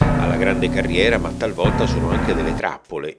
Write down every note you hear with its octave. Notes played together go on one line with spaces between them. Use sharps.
D#1 C#3 F3 B3
C#2 B2 A3 A#3
D#1 D2 A2 C4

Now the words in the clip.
alla grande carriera, ma talvolta sono anche delle trappole.